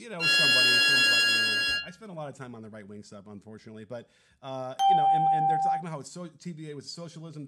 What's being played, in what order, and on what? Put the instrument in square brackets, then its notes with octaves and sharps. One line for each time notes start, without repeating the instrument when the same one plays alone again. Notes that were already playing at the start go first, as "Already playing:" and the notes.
[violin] F6 G#6
[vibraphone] G5